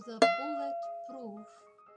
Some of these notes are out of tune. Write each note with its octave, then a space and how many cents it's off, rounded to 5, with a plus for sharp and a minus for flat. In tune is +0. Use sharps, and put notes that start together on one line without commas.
F5 -40